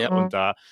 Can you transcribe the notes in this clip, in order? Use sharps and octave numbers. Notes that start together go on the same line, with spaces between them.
F#3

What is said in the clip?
Ja. Und da